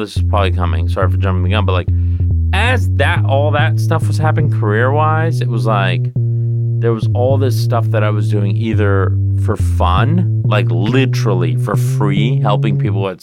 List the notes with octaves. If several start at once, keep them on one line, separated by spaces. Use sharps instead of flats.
F2
F#2
F2
F2
E2
G2
F#2
G#2
A2
G#2
A2
A#2
A2
A#2
B2
A#2
A2
G2
G#2
G#2
A2
A#2
A2
G2
F2
E2
A#2
A2
A#2
B2
B2
C3
C#3
C#3
G#2
A2